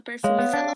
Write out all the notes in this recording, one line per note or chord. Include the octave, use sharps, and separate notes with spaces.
G#3 C#5 F5
B3
D4